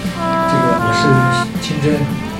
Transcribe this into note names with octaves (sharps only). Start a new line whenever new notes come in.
E4
F4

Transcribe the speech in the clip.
这个我是清真